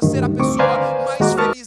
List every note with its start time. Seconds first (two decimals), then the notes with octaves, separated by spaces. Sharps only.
0.02 D2 G2 D#3
0.40 D2 C4 C#6 D6
0.59 B4 C5 D5 F5 G#5 A#5
1.20 D#2 G#3 F#4 A#5 D6
1.37 A#4 B4 A5 C#6 D#6 F6